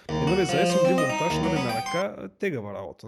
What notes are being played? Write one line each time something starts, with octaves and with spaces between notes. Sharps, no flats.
D#2
F#4
F3
C5
C4
D#5
D#4
D#2
F#3
B3
G5
C6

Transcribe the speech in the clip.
и нали, за SMD монтаж нали, на ръка тегава работа.